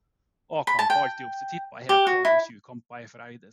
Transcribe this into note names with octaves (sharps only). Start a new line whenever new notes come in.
B5
A5
G5
G4
F#4
E4